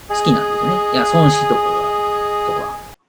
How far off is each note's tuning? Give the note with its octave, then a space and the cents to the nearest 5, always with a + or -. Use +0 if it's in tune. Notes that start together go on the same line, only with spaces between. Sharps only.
G#4 +0 D#5 -15